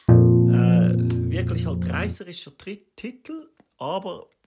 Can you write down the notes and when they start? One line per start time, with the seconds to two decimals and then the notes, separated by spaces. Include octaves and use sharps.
0.09 F2 A#2 F3